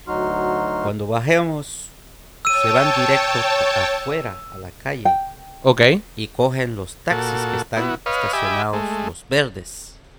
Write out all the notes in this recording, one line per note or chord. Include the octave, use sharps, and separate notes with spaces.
D2 F#3 D#4 F#4 C6 F6
C#5 G5 A5 E6 D#7
G5
A#2 F#4 A4
B3 E4 F#4
B4 C#5 D#5 F5
G4 D#5 E5 G#5 B5 D6
G#3 A3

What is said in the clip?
Cuando bajemos, se van directo afuera a la calle. Ok. Y cogen los taxis que están estacionados, los verdes.